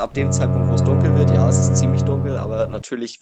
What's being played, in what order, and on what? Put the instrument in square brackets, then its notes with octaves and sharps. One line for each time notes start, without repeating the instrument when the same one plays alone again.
[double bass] F#2 C3